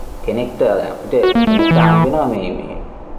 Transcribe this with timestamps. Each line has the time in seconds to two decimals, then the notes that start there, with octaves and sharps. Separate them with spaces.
1.23 F#4
1.35 A#3
1.47 A3
1.59 E4
1.71 E3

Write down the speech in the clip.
කෙනෙක්ට අපිට කෙනෙක්ට හම්බ වෙනවා මේ මේ